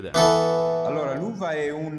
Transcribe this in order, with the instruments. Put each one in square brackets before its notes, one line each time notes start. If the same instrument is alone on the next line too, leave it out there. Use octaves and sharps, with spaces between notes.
[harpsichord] E3 B3 A4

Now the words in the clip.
dentro? Allora, l'uva è un,